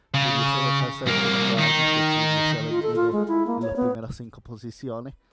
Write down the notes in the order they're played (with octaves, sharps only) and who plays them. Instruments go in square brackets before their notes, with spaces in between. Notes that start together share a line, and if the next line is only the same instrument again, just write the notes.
[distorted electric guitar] C#3
C2 A#3
D#3 D#4
[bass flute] F4
A4
F4
G#3
E4
A#3
C#5
B3